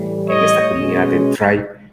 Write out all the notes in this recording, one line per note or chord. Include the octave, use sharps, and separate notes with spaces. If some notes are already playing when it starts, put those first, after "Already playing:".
Already playing: A2 E3 G3
C#5 D#5
B2 G#3 C#4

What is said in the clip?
En esta comunidad de Tribe,